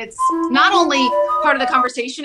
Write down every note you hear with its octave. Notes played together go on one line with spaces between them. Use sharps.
C6
E4
F#5
F4
B5
D5
D#6
D#5
F#5
D#6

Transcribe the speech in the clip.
it's not only part of the conversation,